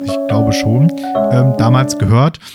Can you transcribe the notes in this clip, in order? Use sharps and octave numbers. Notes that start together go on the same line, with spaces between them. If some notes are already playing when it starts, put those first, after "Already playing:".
Already playing: C#4
C#5 E5
C#4 D5 F#5
C#4
F#5
G#3 C#5 E5
D4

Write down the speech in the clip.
ich glaube schon, ähm, damals gehört,